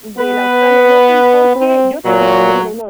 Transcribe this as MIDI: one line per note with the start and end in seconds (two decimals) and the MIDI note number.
0.18 1.53 59
0.18 1.60 71
1.56 1.90 60
2.05 2.59 46
2.05 2.63 54